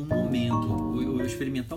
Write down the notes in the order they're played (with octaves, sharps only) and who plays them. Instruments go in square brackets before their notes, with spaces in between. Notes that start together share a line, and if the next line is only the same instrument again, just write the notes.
[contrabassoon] A#1 [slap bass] G2 B2 F3 [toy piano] D#5
[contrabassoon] D#2 [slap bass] G3 A#3 [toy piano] A#5 C#6
[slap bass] G1 F#3
[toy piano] F4 C#5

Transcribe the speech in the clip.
o momento, eu, eu experimentar